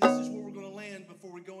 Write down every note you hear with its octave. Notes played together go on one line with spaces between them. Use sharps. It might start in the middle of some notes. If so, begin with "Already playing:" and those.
D#3 B3 C#5